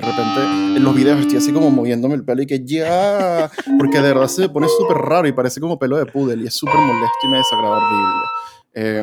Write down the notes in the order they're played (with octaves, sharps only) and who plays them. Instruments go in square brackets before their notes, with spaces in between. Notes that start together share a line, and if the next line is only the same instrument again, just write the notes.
[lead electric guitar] D4 G5
[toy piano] C#4 E5
E4 A4
F4 F5
F#4 A#4 E5 F#5 C#6
E5 A#5 B5
[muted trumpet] B4 [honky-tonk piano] C5 A#5 [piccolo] D7
[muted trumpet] A#4 [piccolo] F#7
[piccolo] E6